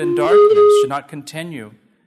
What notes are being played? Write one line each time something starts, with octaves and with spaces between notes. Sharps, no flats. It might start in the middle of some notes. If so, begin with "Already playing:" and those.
Already playing: F4
G#4
A4
G#4